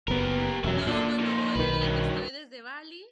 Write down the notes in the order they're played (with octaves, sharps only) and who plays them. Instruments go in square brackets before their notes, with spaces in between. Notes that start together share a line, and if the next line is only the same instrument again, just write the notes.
[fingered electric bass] F#1 B3 [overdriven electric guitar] G4 A#4
[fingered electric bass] E1 F#3 [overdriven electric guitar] C#4 E5
[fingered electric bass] A#2 [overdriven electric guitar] D4 A4
[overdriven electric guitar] F3 D#4
[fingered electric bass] B1 D#3 [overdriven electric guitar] B4
[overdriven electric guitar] G2 F#3